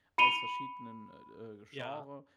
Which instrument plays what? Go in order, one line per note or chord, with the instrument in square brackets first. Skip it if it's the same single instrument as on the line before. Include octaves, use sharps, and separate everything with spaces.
[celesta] B5 C#7 D#7 F7 G7